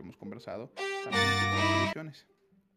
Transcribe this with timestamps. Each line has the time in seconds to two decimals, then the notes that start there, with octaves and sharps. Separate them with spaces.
0.77 G4
1.12 G2 A#3 F#5 D6 A6 A#6
1.54 D#4 E4